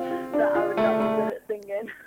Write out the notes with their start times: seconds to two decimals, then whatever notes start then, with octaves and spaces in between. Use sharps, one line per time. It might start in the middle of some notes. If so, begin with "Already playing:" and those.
Already playing: C4 F4
0.11 F4
0.33 D4
0.55 F4
0.77 A3
1.00 A3